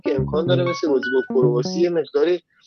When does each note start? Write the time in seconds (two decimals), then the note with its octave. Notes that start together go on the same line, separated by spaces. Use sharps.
0.06 D4
0.18 C#2
0.33 F#3
0.47 C3
0.66 C#6
0.87 C#4
1.03 F#6
1.30 A#3
1.42 D3
1.65 F#3